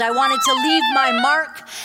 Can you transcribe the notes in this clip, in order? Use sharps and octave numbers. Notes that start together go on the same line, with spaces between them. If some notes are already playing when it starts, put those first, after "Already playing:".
E6
D6
E6
C6
A5
G5
A5
G5
E5
F#5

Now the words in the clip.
I wanted to leave my mark.